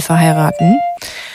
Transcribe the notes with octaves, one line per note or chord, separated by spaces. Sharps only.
F5
D5
F5